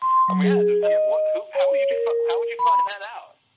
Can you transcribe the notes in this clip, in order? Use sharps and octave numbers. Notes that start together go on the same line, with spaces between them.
C6
F#3
G#4
D#5
C#5
A#4
B5